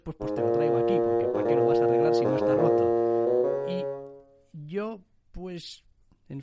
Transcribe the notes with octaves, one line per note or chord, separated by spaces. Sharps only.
G#2
A#2
B2
G#2
A#2
A#2
G#2
G#2
A#2
B2
C#3